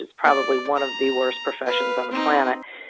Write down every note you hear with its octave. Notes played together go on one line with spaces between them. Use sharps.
D5
A#5
B4 F5
C4 D#4